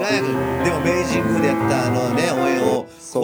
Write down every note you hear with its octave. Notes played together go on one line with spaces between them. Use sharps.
C3
E1
C4
C4
A2
E3
C2
C2
B3
F4
A3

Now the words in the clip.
大学。でも明治神宮でやってたあのね応援をそう。